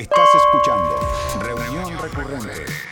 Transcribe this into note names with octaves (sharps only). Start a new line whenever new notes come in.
D5 C6 C#6